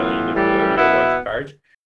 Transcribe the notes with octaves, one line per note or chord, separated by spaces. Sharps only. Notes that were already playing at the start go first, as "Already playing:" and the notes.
Already playing: A2 E3 B3 F4
A2 E3 G3
B2 B3 E4